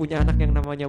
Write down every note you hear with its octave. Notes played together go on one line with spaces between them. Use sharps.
A#1